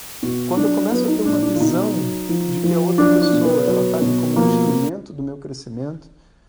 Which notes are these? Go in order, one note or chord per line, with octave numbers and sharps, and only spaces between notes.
B2 F#4
F#3 D4
F#3 B3
D#4
A#2 D4
D4
F4
B2 D#4
F#3
F3
F3
F#3 D4
D4
B2
B3
F#3
B2
F3 A#3